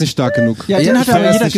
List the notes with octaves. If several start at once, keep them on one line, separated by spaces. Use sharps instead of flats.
C5
D5
D5
C5
F5
E5